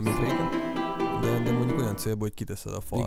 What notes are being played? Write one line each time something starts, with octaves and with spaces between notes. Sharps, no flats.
F2 C3 E3 D4 F4
D4
C4 E4
C4 E4
E4 G4
F2 C3 E3 E4 G4
D4 F4
A#3 D4
E3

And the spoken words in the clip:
mint régen, de, de mondjuk olyan célból, hogy kiteszed a falra.